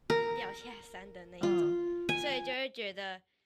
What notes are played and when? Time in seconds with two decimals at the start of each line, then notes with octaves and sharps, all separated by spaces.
0.10 A#4
1.43 F4
2.09 G#5